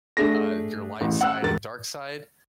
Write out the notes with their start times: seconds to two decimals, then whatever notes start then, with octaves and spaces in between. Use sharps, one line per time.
0.17 A3 D4 G#4 A#6
1.01 A1
1.21 F#5 E6 F#6
1.42 E1 A#4 A6